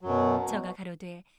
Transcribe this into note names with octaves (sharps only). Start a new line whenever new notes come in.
F#2 B2 F#3